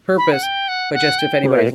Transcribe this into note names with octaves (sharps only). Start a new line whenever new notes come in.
B5
F#5
G5
F#5
F#5
G5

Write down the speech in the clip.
purpose. But just if anybody's right.